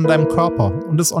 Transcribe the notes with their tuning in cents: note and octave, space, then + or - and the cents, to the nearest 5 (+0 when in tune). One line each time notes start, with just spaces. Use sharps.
A#3 +0 E4 +0 B4 +0